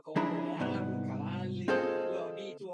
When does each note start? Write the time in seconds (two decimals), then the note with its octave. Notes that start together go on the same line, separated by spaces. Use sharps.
0.16 F3 D4 E4 G#4 A#5 B5
0.60 C2 G#2 B3
1.68 C4 F4 G#4 A4 C5 D#5